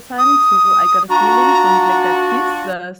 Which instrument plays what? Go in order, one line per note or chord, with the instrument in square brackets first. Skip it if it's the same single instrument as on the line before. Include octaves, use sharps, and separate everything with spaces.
[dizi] D#6
[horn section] D4 F4 F#4 [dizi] A#5